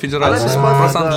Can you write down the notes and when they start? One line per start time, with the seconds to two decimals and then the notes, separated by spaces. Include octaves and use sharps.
0.25 F#2
0.30 G#2
0.39 A#2
0.47 C3
0.56 C#3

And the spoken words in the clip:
федерация. Она бесплатная, Просто да.